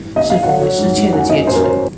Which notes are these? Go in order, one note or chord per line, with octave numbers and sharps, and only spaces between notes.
D#5
F5
F#3 F#5
F#3
G#2
G#2
F#2 F#5
F#2 D#5
F#2 C5
A#4
F#3 C5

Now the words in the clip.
是否为失窃的戒指。